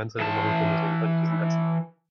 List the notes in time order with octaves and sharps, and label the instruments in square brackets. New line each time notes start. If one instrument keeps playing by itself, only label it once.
[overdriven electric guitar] E3 A5